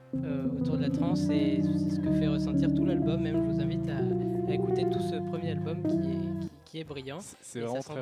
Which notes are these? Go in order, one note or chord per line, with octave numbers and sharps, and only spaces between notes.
F2 C#3 E3 C4
C4
B3
F2 C#3 E3 B3
C4
C#4
D4
F#2 D#3 F#3 D4
D4
D#4
F#2 D#3 F#3
D2 D3 F#3 D#4
D2 D3 F#3 C#4
D4
E4
F4
D2 C3 D#3 F#3 E4
E4
D2 C3 D#3 F#3
C#2 B2 F#3 F#4
F4
E4
F4
C#2 B2 F#3 F#4
G4
F#4
F4
G#2 D#3 F#3
G#2 D#3 F#3
D#4
F#2 D#3 F#3 E4